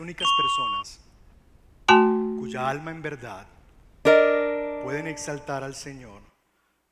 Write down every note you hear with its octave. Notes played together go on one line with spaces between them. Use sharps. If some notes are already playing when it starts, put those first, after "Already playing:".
C#6 F7 G7
A3 F#4 G#5 A5 C6
D4 A#4 D#5